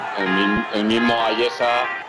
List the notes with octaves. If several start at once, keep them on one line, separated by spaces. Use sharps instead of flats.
A#4
F4 G#4
F4 G#4
G4 A#4
A#4
F4 G#4
G4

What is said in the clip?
el, el mismo Ayesa